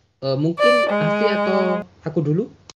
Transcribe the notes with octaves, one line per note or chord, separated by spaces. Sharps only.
D5
G#3